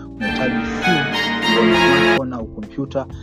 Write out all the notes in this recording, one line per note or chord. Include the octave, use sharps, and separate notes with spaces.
D3 G3 A#3 D#4 G5 A5
F#5 G#5
A#5 C6
F3 A3 C#4 E4 A#5 C6
G#5 A#5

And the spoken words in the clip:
Unahitaji simu ambayo ni smartphone au kompyuta,